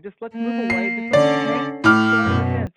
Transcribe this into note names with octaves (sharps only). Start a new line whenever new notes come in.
A#3
C7
D3 C#4 D5
A2 A3 D6 F6
F#2 B2